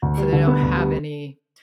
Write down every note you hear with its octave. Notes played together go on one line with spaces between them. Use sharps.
D2
G3
D3
B3
D2
G3